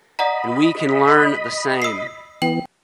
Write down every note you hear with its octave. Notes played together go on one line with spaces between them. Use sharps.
D5 D#5 F#5 A#5 B5
E6 C7
E3 B3 G5 F#7